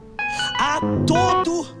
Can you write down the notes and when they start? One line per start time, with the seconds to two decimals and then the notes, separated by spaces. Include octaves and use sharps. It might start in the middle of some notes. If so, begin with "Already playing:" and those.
0.19 G#5
0.39 F#6
0.55 B5
0.82 G#2
0.96 G1
1.15 B4
1.29 F#4